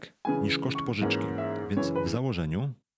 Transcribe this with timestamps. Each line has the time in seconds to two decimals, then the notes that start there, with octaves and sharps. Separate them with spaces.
0.25 C#3 E3 G#3 G#5
0.75 C#6
1.01 G#2 E3 A#3 C#4
1.38 E5
1.76 F#2 C#3 E3 C#5
1.96 B4